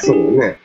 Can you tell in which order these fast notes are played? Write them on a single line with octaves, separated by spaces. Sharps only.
G4 D4 E4 G#4